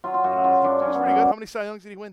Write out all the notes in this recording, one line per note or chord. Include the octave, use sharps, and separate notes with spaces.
F#3 F4
F4
F#2 F#4
C#3 F4
F#2 D4
C#4
F#3
B3
F#2
D4